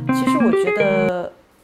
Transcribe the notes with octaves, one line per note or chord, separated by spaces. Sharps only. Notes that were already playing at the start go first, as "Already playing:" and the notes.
Already playing: C3 D#3 A#3
C4
C4
A#3
G4
G#4
D#3 G#3 A#4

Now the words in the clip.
其实我觉得，